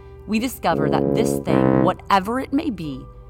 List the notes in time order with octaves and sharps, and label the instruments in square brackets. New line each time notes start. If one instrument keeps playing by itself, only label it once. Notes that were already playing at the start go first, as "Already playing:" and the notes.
[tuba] C#2
C2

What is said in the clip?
we discover that this thing, whatever it may be,